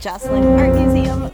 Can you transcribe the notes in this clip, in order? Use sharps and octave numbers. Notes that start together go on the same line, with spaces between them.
F#1 B1 F2 C#3 C4